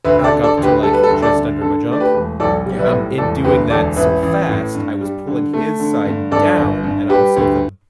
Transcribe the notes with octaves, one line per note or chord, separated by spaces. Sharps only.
D2 B4 E5
E5
A4 D5
D3
A4 D5
D2
G4 B4
G3 A4
B4
A4
D2
A4 D5
D3
D3 A4
A3 D5
G4 B4
E1
B1 A4 D5
G3
B4 E5
A2
E1 A4 D5
D2 G4 B4
E1 A4 D5
A1 B4 E5
A1
A2
G2
G3
D3
A3
D3
G2
G2 A4 D5
G1
G2
G3 G4 B4
D2